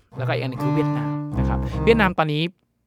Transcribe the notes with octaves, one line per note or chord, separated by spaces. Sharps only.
B2
D3 D4
C2
C2 D#3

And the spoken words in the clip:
แล้วก็อีกอันนึงคือเวียดนามนะครับ เวียดนามตอนนี้